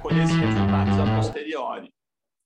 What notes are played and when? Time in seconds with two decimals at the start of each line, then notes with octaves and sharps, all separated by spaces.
0.11 E3
0.30 E3
0.43 A2
0.56 G2
0.68 G2
0.87 G2
1.06 A2